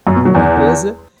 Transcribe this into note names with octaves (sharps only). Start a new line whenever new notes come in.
F#2
B2
F#3
E2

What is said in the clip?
com a empresa.